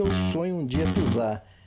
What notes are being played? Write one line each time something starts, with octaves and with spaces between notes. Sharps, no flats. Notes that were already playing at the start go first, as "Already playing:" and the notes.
F2
F#2
F2
F#2
F2 G#2
F#2 A#2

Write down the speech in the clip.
eu sonho um dia pisar